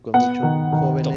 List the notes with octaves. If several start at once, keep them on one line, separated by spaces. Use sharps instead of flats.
B3 F#5
D#3
D#3